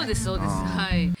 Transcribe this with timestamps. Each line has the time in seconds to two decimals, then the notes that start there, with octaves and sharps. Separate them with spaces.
0.12 A#2
0.35 D#3
0.58 F3
0.91 F3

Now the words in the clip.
そうですそうです、ん。はい。